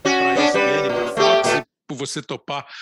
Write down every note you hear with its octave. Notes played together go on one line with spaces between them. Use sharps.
C#4 F#4
B3 C#4 D4
G3 B4
A#2
A3 B3 G4
A#2 A3